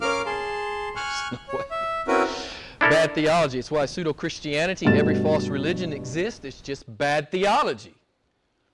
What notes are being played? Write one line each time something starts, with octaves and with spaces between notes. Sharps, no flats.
C#4 A#4 F5 D6 F6
G#4 A5 C6
G#5 C#6 F6 F#6
C#5
E5
C4 C#4 E4 F#4 A#4 B4
D4 E4 A4 A#4
G2 B2 A3 A6 E7